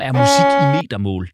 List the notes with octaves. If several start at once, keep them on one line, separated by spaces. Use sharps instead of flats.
C#4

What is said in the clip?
er musik i metermål.